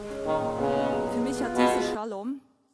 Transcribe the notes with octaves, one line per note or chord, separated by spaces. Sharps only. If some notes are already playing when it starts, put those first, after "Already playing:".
Already playing: G#3
C#4
A#2 D#3
A#2
C#3 B3
D#4
F#3
G#4
B3
F4
B2 G#3
G#4